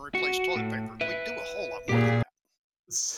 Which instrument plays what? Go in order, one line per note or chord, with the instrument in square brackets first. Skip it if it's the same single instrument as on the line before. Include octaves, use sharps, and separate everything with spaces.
[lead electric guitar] F#4
A2
B4 E5
[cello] A#2 G#4 [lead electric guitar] G4